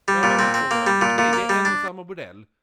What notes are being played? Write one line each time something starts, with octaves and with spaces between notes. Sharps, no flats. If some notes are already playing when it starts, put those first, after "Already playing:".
G3
A#2
C4
C4
A#3
G3
A#2
A#2
A#3
G3
D4